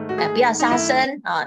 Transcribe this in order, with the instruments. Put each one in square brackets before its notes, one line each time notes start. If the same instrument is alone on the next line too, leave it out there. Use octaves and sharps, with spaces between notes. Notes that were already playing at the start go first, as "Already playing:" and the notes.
Already playing: [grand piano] G#2 D#3 A3
F#4
G#4
D#4
F#2 D#3 A3 E4